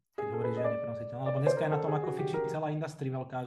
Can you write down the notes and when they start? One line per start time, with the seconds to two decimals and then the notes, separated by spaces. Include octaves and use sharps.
0.18 G#4
0.34 A4
0.44 B4
0.57 D#5
0.64 D5
1.26 D5
1.36 D5
1.47 C5
1.57 A#4
1.72 A4
1.88 G#4
2.03 F#4
2.18 G4
2.34 A#4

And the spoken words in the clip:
keď hovorí, že je neprenositeľná, lebo dneska je na tom ako fičí celá industria veľká,